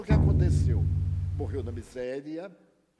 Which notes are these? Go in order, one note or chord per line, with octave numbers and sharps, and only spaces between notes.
F#1 D2